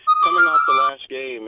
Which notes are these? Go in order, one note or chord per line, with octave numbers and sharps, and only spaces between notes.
D#6
D6
F6
E6
D6